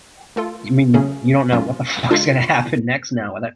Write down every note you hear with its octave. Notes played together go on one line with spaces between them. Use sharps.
A3 F4 A4
C#3 F#3 A3 C#4 G#4
A2 F#3 C#4 F4
C#3 G#3 D4 F4 A4